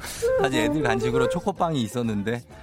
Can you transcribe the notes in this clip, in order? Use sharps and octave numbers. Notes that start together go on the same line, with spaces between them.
A#4
C5
G4
D#4
D4
A4
G4
A4
A#4
C5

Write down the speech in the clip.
사실 애들 간식으로 초코빵이 있었는데